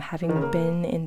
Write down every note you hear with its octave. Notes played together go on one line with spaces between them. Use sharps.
E3
D#3
C#3
A#3